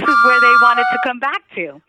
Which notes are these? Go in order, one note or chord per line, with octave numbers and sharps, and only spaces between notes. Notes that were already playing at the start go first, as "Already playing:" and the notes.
D6 F6
F#5